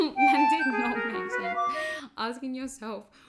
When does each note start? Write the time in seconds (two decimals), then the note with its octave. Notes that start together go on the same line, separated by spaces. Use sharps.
0.16 G5
0.34 A5
0.59 G6
0.72 G#4
0.94 A#4
1.12 F#4
1.31 B4
1.42 F5
1.56 D6
1.74 D#5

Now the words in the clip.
that did not make sense. Asking yourself,